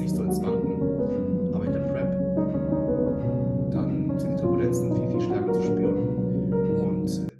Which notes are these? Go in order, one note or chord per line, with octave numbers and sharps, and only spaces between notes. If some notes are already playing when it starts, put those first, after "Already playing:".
Already playing: D#2 D#3 F#3 D#4
D#2
G#3 F#4
F2 A#4
C#3 A#4
F1 C#4
G#3 B3
F#2
F3
F#1
C#2 C#4
C#3
F#3 C#4
C#2
G#3 D#4
D#2 C#4
C#3 D#4
F1 B3
B3
C#2 C#4
B2
F#3
C#2
F2 D#4
D#3
F#3 C#4
F2
B1 F4
B2 B3
C#4
F#3
D#4
B1
A#1 F4
G#2 F#4
F#3 A#4
A#1 A#4
C#2 B4
B2
F#3
C#2
F#3 A#4
G#2
D#3
G#1